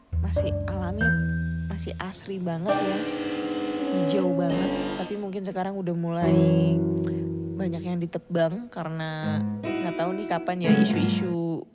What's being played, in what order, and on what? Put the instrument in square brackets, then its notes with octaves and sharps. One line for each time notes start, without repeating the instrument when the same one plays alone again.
[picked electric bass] E2
[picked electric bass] C#2 F#2 D4 [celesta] D5
[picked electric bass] E2 E3 B3 [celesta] G6
[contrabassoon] G#2 [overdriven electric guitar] B3 D4 [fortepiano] D5 G5
[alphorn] C#4
[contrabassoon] G1 [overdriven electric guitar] F4 D#5
[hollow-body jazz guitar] F#2 E3 F#3
[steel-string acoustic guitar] G#2
D#4 E4 F#4
C#3 F#3 G#3 A3 B3 C#4
G#2 B2 F#3 A#3 B3 F4